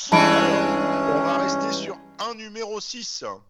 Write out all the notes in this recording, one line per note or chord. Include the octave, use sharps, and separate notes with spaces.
G2 E3 G#3 C#4 A5 B5 D7